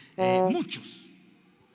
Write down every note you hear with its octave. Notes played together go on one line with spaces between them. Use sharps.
F#3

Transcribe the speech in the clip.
eh, muchos,